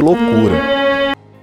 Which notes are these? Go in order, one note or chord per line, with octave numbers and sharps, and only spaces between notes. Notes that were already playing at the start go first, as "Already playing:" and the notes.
A#3
C#4